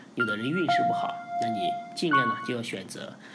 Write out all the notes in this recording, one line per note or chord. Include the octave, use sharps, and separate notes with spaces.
F6
F5
C#6 F#6